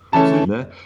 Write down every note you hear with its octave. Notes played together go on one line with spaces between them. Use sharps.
C#3 E3 A3 C#4 A5